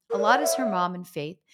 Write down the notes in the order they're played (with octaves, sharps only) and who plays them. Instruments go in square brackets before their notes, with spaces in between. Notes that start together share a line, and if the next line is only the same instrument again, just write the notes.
[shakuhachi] A#4
D5
C#5
F#5
E5